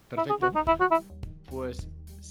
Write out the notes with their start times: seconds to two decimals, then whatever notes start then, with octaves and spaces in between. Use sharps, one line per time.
0.17 E4
0.30 G#4
0.42 F#4
0.55 D#4
0.67 E4
0.80 F#4
0.91 E4